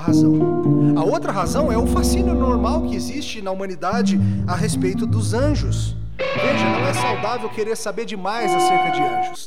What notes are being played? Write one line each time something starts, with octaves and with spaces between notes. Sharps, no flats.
D#3
F4
D3
C2 F2 A#2 B3
G3
G#2
E1
E3
C4
A#3
G#2
A1
A1
C5 C#5
B2 D5
A2 E4
A#2 F#3
F#4 B4
F4 F#5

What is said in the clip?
razão. A outra razão é o fascínio normal que existe na humanidade a respeito dos anjos. Veja, não é saudável querer saber demais acerca de anjos,